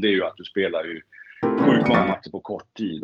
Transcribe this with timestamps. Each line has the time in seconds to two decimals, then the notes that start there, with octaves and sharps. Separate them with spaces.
1.43 A3 C4 E4 F4 G4 A#4
1.58 D3 E3 G3 A3 B3 C#4
1.82 F1 D2 C#7
1.94 B1 G2 F5 C#6 A6